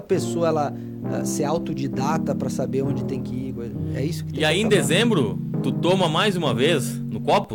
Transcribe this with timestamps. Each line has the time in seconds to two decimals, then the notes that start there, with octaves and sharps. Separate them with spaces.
0.13 A#2 F#3 A#3 C#4 F4
1.03 B2 G3 C4 E4
1.93 G2 E3 G3 A#3 D#4
2.84 E2 B2 G#3 C#4
3.73 F#2 D#3 F#3
4.64 C#3 E3 G3 A#3
5.54 C3 D#3 G#3 B3
6.44 C#3 F#3 A#3